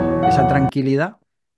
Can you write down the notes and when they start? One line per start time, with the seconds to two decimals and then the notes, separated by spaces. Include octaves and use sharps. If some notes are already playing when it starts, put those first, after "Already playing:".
Already playing: E2 B2 F#3 C#5
0.23 F#5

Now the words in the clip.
Esa tranquilidad,